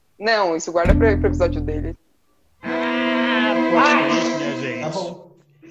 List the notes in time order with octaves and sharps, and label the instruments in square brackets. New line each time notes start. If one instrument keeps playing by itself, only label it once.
[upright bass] E1 D4
[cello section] B3 E4 C5